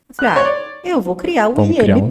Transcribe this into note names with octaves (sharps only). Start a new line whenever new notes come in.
F#6
C6
C#5
D5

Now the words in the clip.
Eu falei, ah, eu vou criar o Vamos criar um IMP.